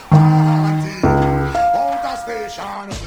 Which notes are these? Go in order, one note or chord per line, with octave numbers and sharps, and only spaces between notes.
D#3
C#2
F5